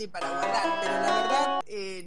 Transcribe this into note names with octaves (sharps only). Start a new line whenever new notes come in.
C#3
G3
E4
C#3
F#4
C#4